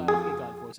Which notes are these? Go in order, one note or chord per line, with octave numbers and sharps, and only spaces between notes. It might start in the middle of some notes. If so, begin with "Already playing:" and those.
Already playing: F2
G#4